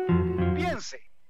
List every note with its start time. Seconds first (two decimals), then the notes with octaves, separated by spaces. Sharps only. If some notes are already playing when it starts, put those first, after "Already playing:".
Already playing: F#4
0.09 F2 F3
0.38 F2 F3